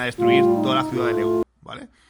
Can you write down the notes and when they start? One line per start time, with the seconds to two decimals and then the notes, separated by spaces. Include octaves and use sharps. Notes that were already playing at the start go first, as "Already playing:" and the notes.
0.19 A2 G3 F4
0.56 D#4
0.92 A2 A3 F4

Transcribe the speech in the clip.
a destruir toda la ciudad de Lego, ¿vale?